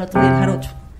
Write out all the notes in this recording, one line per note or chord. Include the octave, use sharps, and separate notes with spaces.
C3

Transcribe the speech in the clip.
otro día el jarocho.